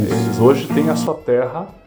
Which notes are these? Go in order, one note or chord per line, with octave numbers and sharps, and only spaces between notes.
A#2 F#3 C#4 F4
A#2 F3 A#3